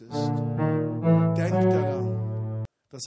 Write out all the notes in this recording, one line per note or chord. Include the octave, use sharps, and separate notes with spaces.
A#2 D3
D#3
A2 E3
F#3
A2